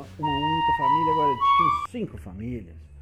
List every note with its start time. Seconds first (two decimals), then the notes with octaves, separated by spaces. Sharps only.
0.23 A#5
0.81 B5
1.40 C#6
1.59 D6